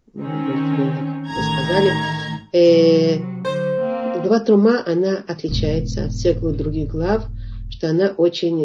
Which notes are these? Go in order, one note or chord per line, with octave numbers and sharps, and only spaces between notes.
D#3 C4 C#4
A1 A2 D#3 A3 A#5 G#6
C3 F#3
D3 F#3 C5
A#3 C4
E1 G#2